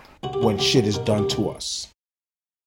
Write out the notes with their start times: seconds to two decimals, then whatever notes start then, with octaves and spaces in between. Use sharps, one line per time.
0.23 C#2 F#4
0.33 G4
0.41 C#2 F#4
0.59 C#2 G4
0.76 F#3
0.94 B2 A#4
1.06 A#4
1.12 C#2
1.18 G4
1.31 C#2 D4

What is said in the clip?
when shit is done to us.